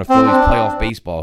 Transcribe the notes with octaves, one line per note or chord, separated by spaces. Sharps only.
C4
D4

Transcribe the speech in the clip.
of Phillies playoff baseball.